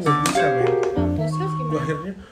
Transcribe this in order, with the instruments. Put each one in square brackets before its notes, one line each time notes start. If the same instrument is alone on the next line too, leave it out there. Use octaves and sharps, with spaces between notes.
[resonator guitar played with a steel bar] D3 [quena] D6
[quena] G4 [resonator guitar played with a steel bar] C5 C#5 F5
[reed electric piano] F#4 G#4 A#4
F2 D4
[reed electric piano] D#3 [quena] E5
[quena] C#6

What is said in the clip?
nggak bisa men. mampus terus Gue gimana akhirnya